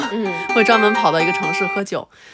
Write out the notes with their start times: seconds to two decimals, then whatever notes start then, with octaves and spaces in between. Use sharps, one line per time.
0.03 A#5
0.25 G4
0.49 G4
0.72 C5
0.95 A#5
1.20 G4
1.43 G4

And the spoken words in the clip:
嗯， 会专门跑到一个城市喝酒。